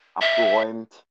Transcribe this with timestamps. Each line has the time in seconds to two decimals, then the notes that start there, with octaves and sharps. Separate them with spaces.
0.21 E5